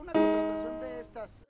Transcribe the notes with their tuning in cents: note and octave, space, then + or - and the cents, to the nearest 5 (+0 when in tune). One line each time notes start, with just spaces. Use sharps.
G#3 +0 D#4 +30